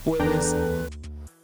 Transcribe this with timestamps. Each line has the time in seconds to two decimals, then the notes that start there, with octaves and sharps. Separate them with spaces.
0.20 E2 D4 A4 B4 G5 A#5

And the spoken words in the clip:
puedes